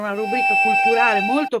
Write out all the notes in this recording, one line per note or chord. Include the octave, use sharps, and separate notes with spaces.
G5 E7